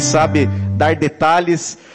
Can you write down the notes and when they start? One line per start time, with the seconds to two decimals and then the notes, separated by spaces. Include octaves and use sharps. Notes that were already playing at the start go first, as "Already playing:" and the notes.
Already playing: C3 D4
0.21 G2